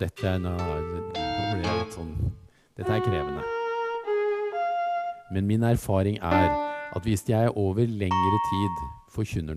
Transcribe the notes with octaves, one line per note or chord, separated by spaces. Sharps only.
G4
A4
D#4 F5
A2 F3 G#5
F#4
A#4
G#4
F5
D4
A#5 C#6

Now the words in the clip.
dette, nå ble jeg litt sånn Dette er krevende. Men min erfaring er at hvis jeg over lengre tid forkynner